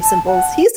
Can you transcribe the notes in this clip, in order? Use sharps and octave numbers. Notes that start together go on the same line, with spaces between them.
A5
F#5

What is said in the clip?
symbols. He used